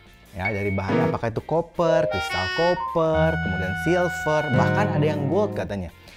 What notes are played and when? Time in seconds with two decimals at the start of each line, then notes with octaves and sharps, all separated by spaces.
0.45 C#7
0.88 C#3 E3 B3 A#4
1.83 C5 D#5
2.11 A#4 G5
2.30 F#4 C#7
2.76 A#5 C6
3.14 E2 F#5
4.53 G#2 D3 F#3